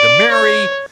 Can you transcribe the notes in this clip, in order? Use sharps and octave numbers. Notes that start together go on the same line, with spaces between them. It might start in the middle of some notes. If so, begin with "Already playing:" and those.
Already playing: D5
C#5